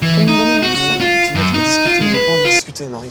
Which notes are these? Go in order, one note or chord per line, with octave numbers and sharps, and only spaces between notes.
E3
D#4
F#4
F#4
F4
F#2
D#4
F4
G#3
B4
F4